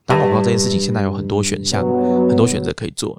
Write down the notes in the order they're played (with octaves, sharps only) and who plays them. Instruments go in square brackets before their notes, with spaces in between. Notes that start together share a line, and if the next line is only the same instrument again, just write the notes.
[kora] G2
[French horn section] B2 F#3 B3